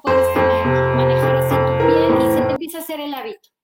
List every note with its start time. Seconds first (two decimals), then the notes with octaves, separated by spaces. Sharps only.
0.07 F2 C5
0.36 F2
0.65 C3
0.94 C3
1.23 F2
1.51 F2
1.80 E3 A#4
2.09 A2
2.38 A2